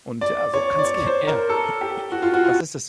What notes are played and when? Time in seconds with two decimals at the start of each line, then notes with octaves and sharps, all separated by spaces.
0.21 D5
0.54 C#5
0.79 D5
0.85 C#5
1.07 C5
1.27 A#4
1.49 A4
1.81 G4
2.12 F#4
2.22 F4
2.34 F#4
2.44 F4